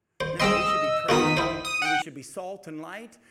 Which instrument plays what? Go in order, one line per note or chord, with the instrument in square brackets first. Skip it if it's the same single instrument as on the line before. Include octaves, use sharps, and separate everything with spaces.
[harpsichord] C5
[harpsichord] G#3 C4 C6 [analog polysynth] D#5 E6
[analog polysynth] D#3 D#6 B6 [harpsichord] B3 F4 F#4
[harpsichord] E4 C5
[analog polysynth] D#6
F#5 G5